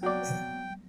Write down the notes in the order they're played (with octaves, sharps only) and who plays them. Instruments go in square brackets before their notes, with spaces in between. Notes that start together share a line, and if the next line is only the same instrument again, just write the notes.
[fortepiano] F#3 D5 [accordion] G5